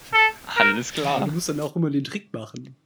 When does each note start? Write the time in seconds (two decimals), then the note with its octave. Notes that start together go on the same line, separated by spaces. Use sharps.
0.13 A4
0.56 A#4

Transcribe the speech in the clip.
Alles Du klar. musst dann auch immer den Trick machen.